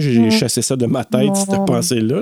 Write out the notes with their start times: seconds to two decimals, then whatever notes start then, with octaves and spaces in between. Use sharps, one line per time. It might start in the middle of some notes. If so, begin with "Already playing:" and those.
0.12 A#3
0.25 A3
1.11 A3
1.19 G#3
1.27 G3
1.47 G3
1.66 F3